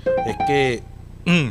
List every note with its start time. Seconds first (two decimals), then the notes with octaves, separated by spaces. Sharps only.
0.06 C5
0.17 G5
0.29 G#5
0.40 G5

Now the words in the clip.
es que